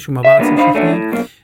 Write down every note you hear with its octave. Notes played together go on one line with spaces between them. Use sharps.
E5
E3 G3 A#3 B3 D4
D4 D#4 C5 F5 B5
D#2 A3 C#4 D4 F#4
A2
B1 A#3